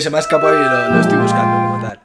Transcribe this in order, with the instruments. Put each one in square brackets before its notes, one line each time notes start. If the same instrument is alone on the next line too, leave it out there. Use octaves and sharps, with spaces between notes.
[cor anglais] E5
[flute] G4
[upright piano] A#2 F3 G#3
[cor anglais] F4 [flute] G5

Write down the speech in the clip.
se me ha escapado y lo, estoy buscando como tal.